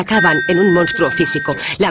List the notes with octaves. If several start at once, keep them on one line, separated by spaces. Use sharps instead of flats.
G6 A#6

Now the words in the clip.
acaban en un monstruo físico, la